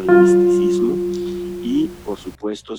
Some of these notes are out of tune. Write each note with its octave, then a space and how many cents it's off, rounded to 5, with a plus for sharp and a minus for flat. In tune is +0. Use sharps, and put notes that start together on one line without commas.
F#3 +35 F4 +15